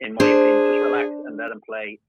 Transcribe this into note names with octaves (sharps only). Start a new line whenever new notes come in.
D4 G#4 C5